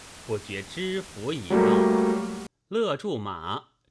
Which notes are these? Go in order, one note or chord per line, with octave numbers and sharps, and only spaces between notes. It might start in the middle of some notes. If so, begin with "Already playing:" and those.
F#3 G3 A3 A#3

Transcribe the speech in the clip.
不觉知府已到，勒住马。